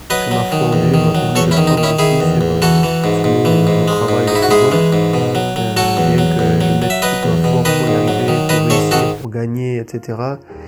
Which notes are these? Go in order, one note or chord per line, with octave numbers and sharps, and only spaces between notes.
F#3 B4 D#5
F#3
D#3
E2
D#3
F#3
E2 A4 C#5
C#4 E4
D#3
D#4
D#3
C#4 E4
D#3 E4 G#4
E2
E2
E3 F#4 A4
E3
G#2
G#2
E3
G#2
G#3
G#2
G#2 D#4
E4
F#4
G#3 E4 G#4
E3
G#2
B2
F#3
F#3
F#3 F#4 A4
E2
F#3
E2
F#3
F#3
E5
F#3 B4 D#5
E2
B2
D#3 B4 D#5
G#2
F#3
D#3
D#3 B4 D#5
G#2 A4 C#5
D#3 F#4 A4